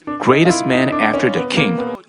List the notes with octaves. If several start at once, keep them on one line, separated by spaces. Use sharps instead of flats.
D4
D#4
F4
E4
D#4
D4
C#4
B3
A#3
B3